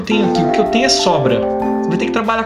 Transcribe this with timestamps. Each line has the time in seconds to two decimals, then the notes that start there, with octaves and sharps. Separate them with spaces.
0.11 B3 F4 A4 A5
0.24 G5
0.35 F5
0.44 E5
0.49 D4 G4 F5
0.61 E5
0.73 F5
0.86 D4 G4 F5
0.99 A5
1.11 D5
1.24 A3 C4 G4 C5
1.43 G5
1.61 A3 C4 G4 A5
1.99 C4 F4